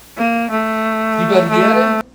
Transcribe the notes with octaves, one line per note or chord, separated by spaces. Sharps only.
A#3
A3
A3